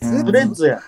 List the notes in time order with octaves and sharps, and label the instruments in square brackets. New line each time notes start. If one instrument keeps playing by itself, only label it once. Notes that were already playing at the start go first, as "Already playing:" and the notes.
[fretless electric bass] A#2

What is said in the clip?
スレッズ？スレッズや。